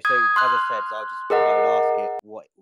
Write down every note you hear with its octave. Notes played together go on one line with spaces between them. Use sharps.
D#6 G#6
C6 F6 F#6
G#4 A#4 D#5 F#5